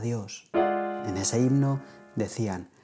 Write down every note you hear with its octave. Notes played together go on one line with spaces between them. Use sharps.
G#3 F4 D5 E5 F#5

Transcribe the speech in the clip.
Dios. En ese himno decían,